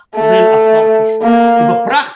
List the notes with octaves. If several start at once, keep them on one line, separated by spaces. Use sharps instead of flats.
A3
A#3